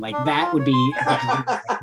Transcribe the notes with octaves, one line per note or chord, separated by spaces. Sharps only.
D4
A4
F4
C#5
C6
G#5
D4
A#5
D6